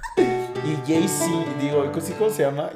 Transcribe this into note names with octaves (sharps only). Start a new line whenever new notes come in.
B2 F#4
B2 G4
D3 F#4
E4
D3
D4
G2
D3